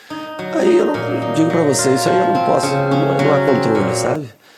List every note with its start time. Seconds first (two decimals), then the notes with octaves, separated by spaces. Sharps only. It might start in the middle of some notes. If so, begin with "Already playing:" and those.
0.10 D#4
0.39 F#3
0.66 D#4
0.94 A#2
1.22 D#4
1.50 F#3
1.78 F4
2.06 F3
2.35 C4
2.63 C#3
2.91 C#4
3.19 F#3
3.47 C4
3.75 A#2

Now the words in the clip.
Aí eu não digo para você, isso aí eu não posso, não, é, não há controle, sabe?